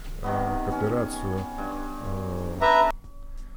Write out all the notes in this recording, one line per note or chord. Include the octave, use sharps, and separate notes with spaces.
C3 D#3 B3
C#4
G2
G4 B4 E5 A5 A#5